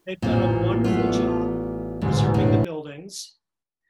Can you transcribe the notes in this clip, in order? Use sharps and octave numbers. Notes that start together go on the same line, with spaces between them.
A1 A#2 C4
A3 B3 F4
D5
A1 D2 G#2 B2
A2 D4